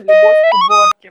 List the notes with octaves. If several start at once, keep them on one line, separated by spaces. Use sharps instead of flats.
D#5
E5
B5
C#6
D#6